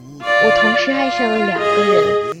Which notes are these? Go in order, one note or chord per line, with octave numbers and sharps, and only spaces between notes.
F4 D5
F4
G#4 D#5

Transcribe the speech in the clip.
我同时爱上了两个人，